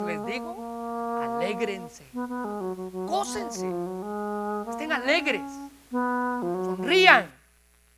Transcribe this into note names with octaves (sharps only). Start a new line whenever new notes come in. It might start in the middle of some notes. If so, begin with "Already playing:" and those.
Already playing: G#3
A#3
A#3
B3
B3
G#3
F#3
F#3
F#3
G#3
B3
A#3
F#3
F3
F#3
G#3
A#3
B3
C#4
B3
F3
F#3
F#3
F3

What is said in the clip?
les digo, alégrense. Cósense. Estén alegres. Sonrían.